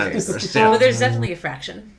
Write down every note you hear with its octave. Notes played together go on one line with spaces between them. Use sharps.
A#2 A3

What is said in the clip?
Nine and three quarters. quarters. Yeah. But there's definitely a fraction.